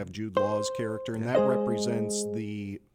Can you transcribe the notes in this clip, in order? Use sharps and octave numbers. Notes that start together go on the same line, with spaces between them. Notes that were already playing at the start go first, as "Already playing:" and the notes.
C5
G#3 G#4 C5 D#5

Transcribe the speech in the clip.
have Jude Law's character, and Yeah. that represents the